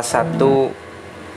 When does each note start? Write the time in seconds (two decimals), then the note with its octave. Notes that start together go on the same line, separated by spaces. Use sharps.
0.10 E2 B4 E5
0.30 B2 A3